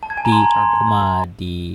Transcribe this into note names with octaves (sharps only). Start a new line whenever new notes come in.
A5
G#6
G#5
A#5
C6